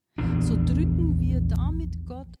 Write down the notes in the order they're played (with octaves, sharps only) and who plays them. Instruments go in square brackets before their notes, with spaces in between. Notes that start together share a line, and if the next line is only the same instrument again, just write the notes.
[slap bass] A#1 E2 D4